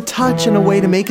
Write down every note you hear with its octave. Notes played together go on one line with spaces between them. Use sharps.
E3